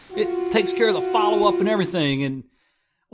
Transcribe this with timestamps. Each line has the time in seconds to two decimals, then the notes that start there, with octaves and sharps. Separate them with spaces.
0.11 F4 F#4